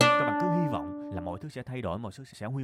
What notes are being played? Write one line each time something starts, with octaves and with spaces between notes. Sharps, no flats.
D4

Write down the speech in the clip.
Các bạn cứ hy vọng là mọi thứ sẽ thay đổi, mọi thứ sẽ huy